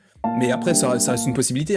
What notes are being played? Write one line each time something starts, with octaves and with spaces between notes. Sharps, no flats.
A#2 F5 A5
G3 A#3 D4 E5 G5
A#2 F5 A5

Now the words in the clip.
Mais après, ça, reste une possibilité.